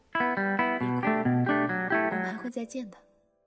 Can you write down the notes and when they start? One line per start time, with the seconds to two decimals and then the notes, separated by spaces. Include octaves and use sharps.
0.15 E4
0.20 B3
0.37 G3
0.59 B3 E4
0.81 B2
1.03 A3 D4 G4
1.25 B2
1.46 A3 D4 G4
1.69 F#3
1.90 A3 E4 G4
2.12 F#3